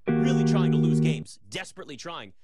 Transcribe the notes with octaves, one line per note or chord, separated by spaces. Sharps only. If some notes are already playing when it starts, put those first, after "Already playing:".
D#3 A#3 F#4 G4 A#4